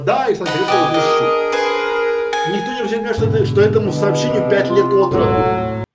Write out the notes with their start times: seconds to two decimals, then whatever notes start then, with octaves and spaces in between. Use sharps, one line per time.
0.46 D#4 F#5 B5
0.68 B2 G4 D#5 G#5
0.94 D4 G#4 A#4 D#5
1.52 B4 C5 G#5
2.33 G#5
3.18 G#2 B2 D3
3.85 B2 D3
4.30 C3
4.67 F4
5.12 D#1 G#2 C3 F#3 A4
5.45 A2